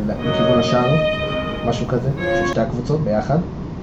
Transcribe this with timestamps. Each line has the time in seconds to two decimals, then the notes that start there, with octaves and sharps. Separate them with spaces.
0.17 F#3 A#3 C#4 D#5
1.17 D#3 G#3 C4
2.18 F3 C4 C#5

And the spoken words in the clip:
לכיוון השער, משהו כזה, של שתי הקבוצות ביחד.